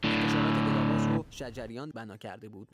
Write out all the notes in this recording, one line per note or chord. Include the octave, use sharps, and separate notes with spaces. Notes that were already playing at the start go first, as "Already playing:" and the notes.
A2 D3